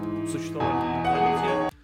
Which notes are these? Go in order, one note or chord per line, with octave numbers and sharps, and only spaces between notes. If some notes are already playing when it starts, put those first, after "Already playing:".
Already playing: G#2 E3
E2 B2 G#5
F#5
G#4
G#4
G#4
D#3 C#5